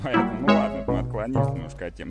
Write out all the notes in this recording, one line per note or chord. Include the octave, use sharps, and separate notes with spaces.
F#3 G3 A#3 E4
G#1 G#3 C#5 E5
A1 B2
A#2 C#3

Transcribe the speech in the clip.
Поэтому, ну ладно, это мы отклонились немножко от тем.